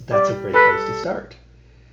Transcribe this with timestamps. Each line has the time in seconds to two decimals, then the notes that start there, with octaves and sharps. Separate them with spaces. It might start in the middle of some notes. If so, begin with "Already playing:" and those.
0.12 G3 D5
0.54 A4 B4